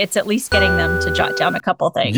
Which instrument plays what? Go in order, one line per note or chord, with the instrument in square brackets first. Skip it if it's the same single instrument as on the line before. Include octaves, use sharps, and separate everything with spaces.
[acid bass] E2 [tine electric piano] G4 B4 [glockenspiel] F#6